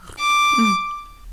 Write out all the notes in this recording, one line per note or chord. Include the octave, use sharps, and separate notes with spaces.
D6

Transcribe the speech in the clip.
Mm.